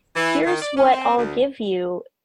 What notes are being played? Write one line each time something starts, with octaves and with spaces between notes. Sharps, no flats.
E3
D#3
D5
C#4
C4
D2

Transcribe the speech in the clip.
here's what i'll give you